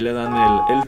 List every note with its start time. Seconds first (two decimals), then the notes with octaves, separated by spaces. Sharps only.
0.26 G#4
0.31 F#4
0.37 G#4